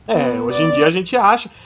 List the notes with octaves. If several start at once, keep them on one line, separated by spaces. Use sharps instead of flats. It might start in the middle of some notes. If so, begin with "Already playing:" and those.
B3
D5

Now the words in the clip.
É, hoje em dia a gente acha.